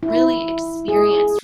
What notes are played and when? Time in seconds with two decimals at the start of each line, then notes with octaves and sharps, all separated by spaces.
0.03 E4
0.88 G#4